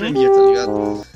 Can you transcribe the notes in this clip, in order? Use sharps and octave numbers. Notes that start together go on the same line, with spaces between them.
G4
G#2